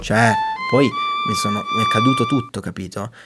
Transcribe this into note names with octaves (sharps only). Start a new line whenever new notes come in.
A5
C6
D6
D6